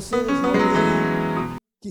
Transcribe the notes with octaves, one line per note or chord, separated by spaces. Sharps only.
B3
C#4
B3
G#3
F#3
E3
B2